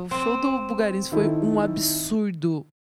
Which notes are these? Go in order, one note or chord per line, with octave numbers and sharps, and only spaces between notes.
C4
D#3 E4 A4